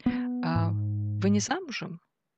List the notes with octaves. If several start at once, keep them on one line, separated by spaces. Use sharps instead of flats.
B3
G#2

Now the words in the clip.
А, вы не замужем?